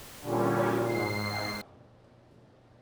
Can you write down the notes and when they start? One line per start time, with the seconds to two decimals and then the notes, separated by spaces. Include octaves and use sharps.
0.21 A#2 D3 G3 C#4
0.84 G#2 C7